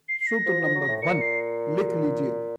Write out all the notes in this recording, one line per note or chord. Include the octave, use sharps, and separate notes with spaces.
C7
C7
A#6
F3
F3
F#3
A2
A#2 C#7
C7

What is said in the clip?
सूत्र नंबर वन, लिख लीजिए